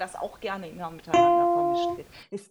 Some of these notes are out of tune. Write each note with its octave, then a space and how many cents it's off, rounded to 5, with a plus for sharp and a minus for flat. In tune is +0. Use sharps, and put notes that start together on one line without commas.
F4 -15